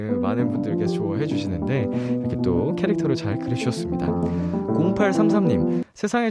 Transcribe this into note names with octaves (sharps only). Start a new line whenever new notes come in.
B3
B3
G2
G2
F3
G4
E3
G2
G2
G2
G3
B3
B2
B3
B2
B2
D4
F3
E3
E3
E3
C4
C4
A3
F3
C4
F2
F2
D4
G3
A2
G3
C4
E3
G3
B3
F3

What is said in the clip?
많은 분들께서 좋아해 주시는데, 이렇게 또 캐릭터를 잘 그려주셨습니다. 0833님, 세상에